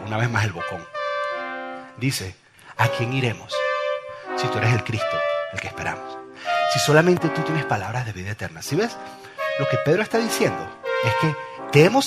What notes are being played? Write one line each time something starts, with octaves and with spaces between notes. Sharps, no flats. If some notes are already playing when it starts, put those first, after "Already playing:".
Already playing: A#3 C#4 E4
C5 D5
C5 D5
C4 F4
G#3 C4 D#4 G4 B4 C#5
C5 D5
C4 D#4 F#4
D5 E5
C4 E4 G4
D#5 F5
A#3 C#4 E4 G4
G3 C4 D#4 G4
C#5 D#5
A#3 C#4 E4 G4
A#4 C5
G#3 C#4 E4 G4